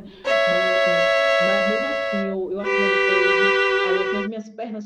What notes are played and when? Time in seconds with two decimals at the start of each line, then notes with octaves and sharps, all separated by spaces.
0.25 C#5 E5
2.63 G4 B4